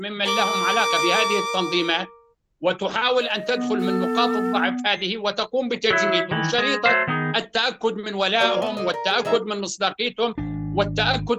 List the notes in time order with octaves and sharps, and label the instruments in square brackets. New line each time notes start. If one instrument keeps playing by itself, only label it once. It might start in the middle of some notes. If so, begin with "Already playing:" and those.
[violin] A#4 D6
[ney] D#5
[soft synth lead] B3
[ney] A4
[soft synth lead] C7
[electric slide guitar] F#3 E4
D#3 E3
G#3
F#3 A3 C5
D#3 B3 D#4 G#4
[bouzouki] F#3 A#3 D5 F5
B3 B4
D3 D#5
A#4
G#4
E3 G#3 D#4 E5
[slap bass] G#1 D4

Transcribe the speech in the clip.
ممن لهم علاقة بهذه التنظيمات وتحاول أن تدخل من نقاط الضعف هذه وتقوم بتجنيدهم. شريطة التأكد من ولائهم والتأكد من مصداقيتهم والتأكد